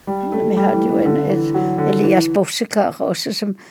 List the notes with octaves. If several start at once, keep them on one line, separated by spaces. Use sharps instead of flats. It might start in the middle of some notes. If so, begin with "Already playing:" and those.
G3
A3
G3
E3
E3
D3
E3
F#3
D3
E3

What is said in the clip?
Vi hadde jo en, en Elias Bossekar også som